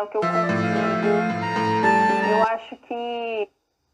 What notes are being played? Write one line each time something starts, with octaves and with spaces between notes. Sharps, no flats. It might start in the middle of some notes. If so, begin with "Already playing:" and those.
F3 E5
E5
D5
A2
F5
F3
E5
A3 F5
A2
A#5
A2
G3 A5
G3
A#5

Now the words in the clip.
O que eu consigo. Eu acho que